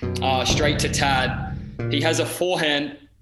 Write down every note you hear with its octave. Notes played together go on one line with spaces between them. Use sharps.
F#2 B2
F1 C#2 A2 D3
A#2